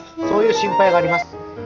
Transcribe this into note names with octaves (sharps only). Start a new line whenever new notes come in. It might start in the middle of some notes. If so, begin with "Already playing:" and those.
E4
A#4
A5
A#5
C5
F5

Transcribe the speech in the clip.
う。そういう心配があります。